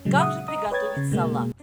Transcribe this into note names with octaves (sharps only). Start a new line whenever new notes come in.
A#2 C#3 F#3 G#3
E5 F#5 D#6
D#5 A#5 D#6
B4 C#5 G5 G#6 A6
C#3
B2 G#3 A#3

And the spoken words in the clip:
Как же приготовить салат?